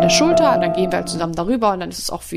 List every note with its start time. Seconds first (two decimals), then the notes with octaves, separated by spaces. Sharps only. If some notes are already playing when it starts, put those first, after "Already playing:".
Already playing: F3 E5 F5
0.32 E5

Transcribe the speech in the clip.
der Schulter und dann gehen wir halt zusammen darüber und dann ist es auch für